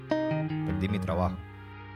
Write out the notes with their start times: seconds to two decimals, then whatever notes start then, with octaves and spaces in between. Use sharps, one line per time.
0.11 D#4
0.31 D#3
0.50 D#3
0.70 F#2
0.89 F#2
1.08 F#2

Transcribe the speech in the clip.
Perdí mi trabajo.